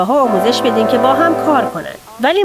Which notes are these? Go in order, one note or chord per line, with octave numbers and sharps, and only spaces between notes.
A2 G3 A3 B3 C4